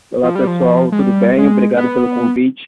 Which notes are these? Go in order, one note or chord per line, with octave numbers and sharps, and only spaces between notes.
F3
G3
F3
G#3
G3
G#3
B3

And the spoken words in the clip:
Olá, pessoal, tudo bem? Obrigado pelo convite.